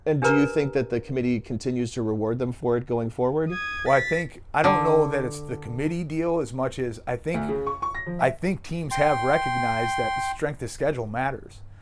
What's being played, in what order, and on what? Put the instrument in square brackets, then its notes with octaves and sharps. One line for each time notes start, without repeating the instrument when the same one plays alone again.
[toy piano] D4 G4 A#4 B4 A#5
[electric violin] D#6 G#6
A6 B6
[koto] D3
[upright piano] D2
C#3
C#6
C#6
A#6
F3
E5
[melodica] G5 C6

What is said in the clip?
And do you think that the committee continues to reward them for it going forward? Well, I think I don't know that it's the committee deal as much as I think I think teams have recognized that strength of schedule matters,